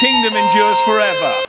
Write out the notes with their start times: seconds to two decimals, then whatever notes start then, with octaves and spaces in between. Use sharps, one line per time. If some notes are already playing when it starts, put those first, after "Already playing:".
Already playing: A#5
0.13 A5
0.35 C5 A#5